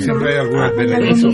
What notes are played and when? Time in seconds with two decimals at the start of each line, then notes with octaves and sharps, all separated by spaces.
0.08 A#4
0.15 G#4
0.23 A#4